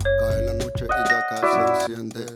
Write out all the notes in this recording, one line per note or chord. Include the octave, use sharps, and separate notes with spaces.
C#5
D#5 F#5
A#6
E4 F#4 D5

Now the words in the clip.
Cae la noche y de acá se enciende.